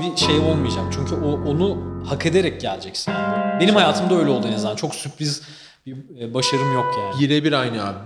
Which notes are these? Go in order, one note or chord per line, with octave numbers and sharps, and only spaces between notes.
F#1 F2 A4 B5 C6 D#7
G3 G#3 G4 C5 F5
B4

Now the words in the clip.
bir şey olmayacak. Çünkü o onu hak ederek geleceksin yani. Benim hayatımda öyle oldu en azından. Çok sürpriz bir e, başarım yok yani. Birebir aynı abi.